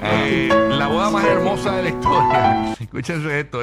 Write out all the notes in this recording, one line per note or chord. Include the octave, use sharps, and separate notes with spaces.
A2
E3
A2 C#5
E3
A2
E3
B4
B2 C#5
B2
B2 B5
A5
E5
F#5
A2 G5